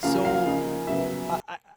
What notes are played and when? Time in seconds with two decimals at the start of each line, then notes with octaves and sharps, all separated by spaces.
0.03 C#3 F3 A#3 C#4 F5
0.25 F5
0.46 C#3 F3 A#3 D#4
0.87 C#3 F#3 B3 E5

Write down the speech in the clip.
So I,